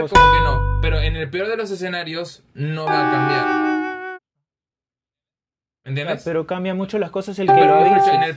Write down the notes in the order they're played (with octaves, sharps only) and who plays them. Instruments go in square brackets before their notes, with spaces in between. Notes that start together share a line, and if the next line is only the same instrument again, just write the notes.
[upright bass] G1 [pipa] B4
[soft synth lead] D#4 [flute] F#4 [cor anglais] G4 [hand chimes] G#5
[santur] G4